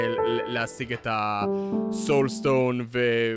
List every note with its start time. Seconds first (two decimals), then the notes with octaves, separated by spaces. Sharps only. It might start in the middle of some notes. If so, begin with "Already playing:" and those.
Already playing: B4
0.18 A4
1.41 G3
1.72 A3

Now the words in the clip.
להשיג את ה soul stone